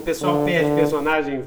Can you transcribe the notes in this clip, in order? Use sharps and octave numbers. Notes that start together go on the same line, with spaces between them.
D3
D3